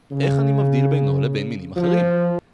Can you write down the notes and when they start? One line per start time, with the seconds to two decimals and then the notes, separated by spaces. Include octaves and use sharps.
0.11 C#3
1.76 F3